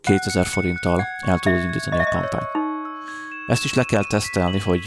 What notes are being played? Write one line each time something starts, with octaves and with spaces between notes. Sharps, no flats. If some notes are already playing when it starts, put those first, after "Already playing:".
F#5 F#6
C#7
C#7
F#6
F#5 G#6
C#6
E5 G#6
G#6
D#5 C#6
E5
D#5
E6
C#5
C#6
D#4
C#6
E6
G#6
E7
E7
D#7
D#7
B6
F#7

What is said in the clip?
2000 forinttal el tudod indítani a kampányt. Ezt is le kell tesztelni, hogy